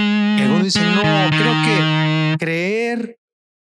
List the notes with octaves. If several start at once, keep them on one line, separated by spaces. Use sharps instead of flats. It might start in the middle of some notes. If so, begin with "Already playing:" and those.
Already playing: G#3
G#3
D#3
D#3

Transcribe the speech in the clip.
Y algunos dicen, no, creo que creer